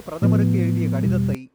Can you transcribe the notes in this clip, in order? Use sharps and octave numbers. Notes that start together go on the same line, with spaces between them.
A2 F3 B3
E2 B2 G3